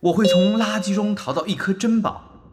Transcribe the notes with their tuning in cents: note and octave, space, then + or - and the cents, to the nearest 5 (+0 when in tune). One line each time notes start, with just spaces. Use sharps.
C5 +35